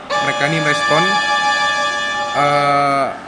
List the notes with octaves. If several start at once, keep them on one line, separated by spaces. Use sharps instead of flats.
D5 G#5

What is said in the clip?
mereka ini merespon uh,